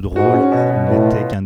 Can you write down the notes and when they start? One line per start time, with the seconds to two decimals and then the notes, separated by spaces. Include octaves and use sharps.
0.15 G#2 F#4
0.34 C#4
0.52 B2
0.70 B2
0.88 A2 B3
1.06 F4